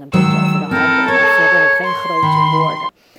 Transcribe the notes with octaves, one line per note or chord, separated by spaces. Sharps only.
D#3 F#3 G#3 E6
C4 E4 A4 A#4
A#4 C#5
C6
D#3 B5